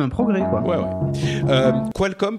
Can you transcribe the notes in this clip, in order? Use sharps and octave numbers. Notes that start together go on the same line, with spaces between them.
G#3
F#2
F#2
F#2
C#2
C#2
C#2
A3